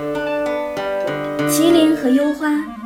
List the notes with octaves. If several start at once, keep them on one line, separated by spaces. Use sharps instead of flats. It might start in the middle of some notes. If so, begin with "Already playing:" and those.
Already playing: D3
D4
B3
G3
D3
D3
A#3